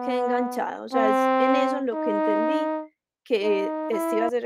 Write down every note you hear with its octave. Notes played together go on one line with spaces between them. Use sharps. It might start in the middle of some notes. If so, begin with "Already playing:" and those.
Already playing: B3
C4
D#4
D#4
E4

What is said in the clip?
quedé enganchada, o sea, es en eso en lo que entendí que este iba a ser